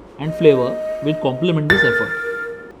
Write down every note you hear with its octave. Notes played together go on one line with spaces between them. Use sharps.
D#5
A#4 A6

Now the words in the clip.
and flavor will complement this effort.